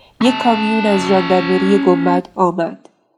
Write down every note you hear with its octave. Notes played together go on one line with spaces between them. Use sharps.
C#4 A5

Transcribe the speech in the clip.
یک کامیون از ژاندارمری گنبد آمد